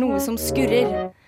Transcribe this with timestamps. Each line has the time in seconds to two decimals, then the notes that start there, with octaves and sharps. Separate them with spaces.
0.04 D#2 C#4
0.24 D#2
0.42 C#3
0.55 C#4
0.62 F#3 D#4
0.77 G#4
0.82 D#2
0.91 D#5